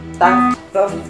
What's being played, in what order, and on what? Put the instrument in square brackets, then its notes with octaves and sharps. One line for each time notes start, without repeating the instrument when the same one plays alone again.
[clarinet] B3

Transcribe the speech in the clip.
estás sos